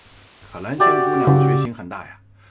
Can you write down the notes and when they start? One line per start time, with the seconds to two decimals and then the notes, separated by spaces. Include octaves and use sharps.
0.80 F#4 G4 D5 E5
1.27 C#3